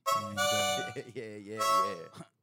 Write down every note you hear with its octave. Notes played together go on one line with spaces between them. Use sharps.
C#5 E5
D5 F#5
C#5 E5